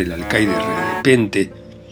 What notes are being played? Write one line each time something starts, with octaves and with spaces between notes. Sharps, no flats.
G#2
A3
F#3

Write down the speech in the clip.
el alcaide de repente